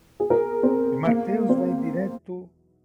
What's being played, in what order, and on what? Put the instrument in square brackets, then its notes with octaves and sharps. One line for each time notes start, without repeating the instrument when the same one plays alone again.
[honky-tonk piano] G#4
A#4
C4
A#3
C4